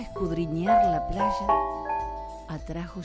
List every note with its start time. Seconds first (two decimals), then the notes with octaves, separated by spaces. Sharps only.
0.16 G4
0.66 C5 D5 F5 G5 C6
1.19 E4 C#5 G5 B5
1.49 D#4 G4 E5 G#5 A5 C#6
1.85 D5 A5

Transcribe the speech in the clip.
escudriñar la playa, atrajo